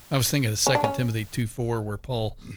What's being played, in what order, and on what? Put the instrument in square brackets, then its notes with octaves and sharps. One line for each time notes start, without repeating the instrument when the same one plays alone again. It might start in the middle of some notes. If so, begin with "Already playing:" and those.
[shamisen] C#4
D4
C#4